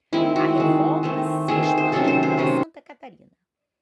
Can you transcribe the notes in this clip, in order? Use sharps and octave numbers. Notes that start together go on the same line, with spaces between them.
D#3 G#3 C4 E4
F#4
D#3 G#3 C4
D#3 A3 C4
D#3 A3 C4 G#4
C5
C5
C3 D#3 F#3 C#4 A4
C5
C5
C3 D#3 F#3 C#4